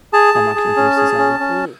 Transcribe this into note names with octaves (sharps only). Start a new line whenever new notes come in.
G#4 A5
G#4
G#4
C#4
G#4
C#4
C#4